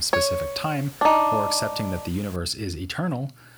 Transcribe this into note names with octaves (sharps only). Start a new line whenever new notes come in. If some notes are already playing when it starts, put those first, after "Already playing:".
C#5
D4 D#4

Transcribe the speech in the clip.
specific time, or accepting that the universe is eternal,